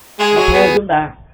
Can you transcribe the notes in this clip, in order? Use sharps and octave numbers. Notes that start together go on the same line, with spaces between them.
G#3 G#4
F#3
B3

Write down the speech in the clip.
Nó theo chúng ta